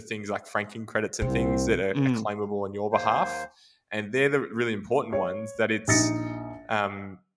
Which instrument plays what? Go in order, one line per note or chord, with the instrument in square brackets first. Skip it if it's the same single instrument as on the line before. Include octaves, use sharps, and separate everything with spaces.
[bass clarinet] C2 [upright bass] C3 [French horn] C4
[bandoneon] D#2 A#3 C5
[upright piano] C#5
A#1 D#4 A6 A#6 C#7